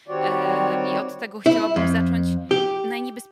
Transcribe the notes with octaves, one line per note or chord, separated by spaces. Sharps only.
D#3 G3 C4 F#4 C#5 D5
E4
F2
G4